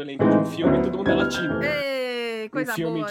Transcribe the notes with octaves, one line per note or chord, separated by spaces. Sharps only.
A2 E3 G#3 C4 D#4
D2 D3 F#3 B3 E4
D2 D3 G3 B3 E4 G#6
F6
G6
F2 C3 E3 A3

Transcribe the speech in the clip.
o elenco de um filme e todo mundo é latino. Ei, coisa um filme boa.